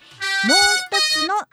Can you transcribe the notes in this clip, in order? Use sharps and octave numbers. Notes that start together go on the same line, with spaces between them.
G4
F#5
D#5